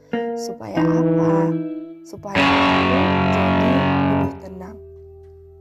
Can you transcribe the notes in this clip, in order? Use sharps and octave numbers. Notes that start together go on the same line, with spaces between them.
A#3
E3 D#4
F#2 C#3